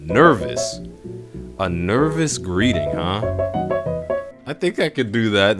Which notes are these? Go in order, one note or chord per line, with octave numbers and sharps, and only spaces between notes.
A#1 B4 D#5
A#4 C#5
A#2 F#3 B4 D#5
C#5 E5
A#1
A#2 F#3
B1
B2 F#3
B1 G#4 B4
B2 F#3
F#1 D#5
E5
B4 D#5
F#2 D#3 F#3
F#1 C#5 E5
C#5 E5
F#2 D#3 F#3 D#5 F#5
C#5 E5
E2 B4 D#5
C#5